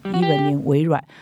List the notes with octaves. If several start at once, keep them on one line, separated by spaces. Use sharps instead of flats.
G3
F#4
G4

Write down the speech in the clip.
even 连微软